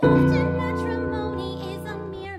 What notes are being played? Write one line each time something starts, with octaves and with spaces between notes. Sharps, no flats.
F2 D3 B4